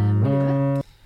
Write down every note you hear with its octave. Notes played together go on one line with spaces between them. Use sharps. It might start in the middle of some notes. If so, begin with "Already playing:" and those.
Already playing: G#2
C#3